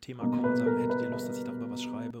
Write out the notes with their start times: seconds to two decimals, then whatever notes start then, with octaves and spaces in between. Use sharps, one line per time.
0.20 B2 A#3
0.44 B4
0.66 A#4
0.90 B4
1.12 B4